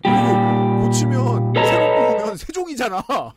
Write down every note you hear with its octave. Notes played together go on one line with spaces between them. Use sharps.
A#2 G3 G4
A4 B4 C#5 D#5 A5 A#5